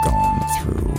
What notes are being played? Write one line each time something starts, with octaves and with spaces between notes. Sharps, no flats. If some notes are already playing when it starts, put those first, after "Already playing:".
Already playing: A5
A5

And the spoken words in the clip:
gone through